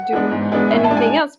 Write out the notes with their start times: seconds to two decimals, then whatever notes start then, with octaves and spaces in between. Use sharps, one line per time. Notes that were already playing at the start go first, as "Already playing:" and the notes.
Already playing: F#5
0.12 E3 G#3 B3 D4
0.31 G#2
0.52 E3 G#3 B3 D4
0.71 A2 E5
0.84 A5
0.90 G#3 D4
0.97 G#5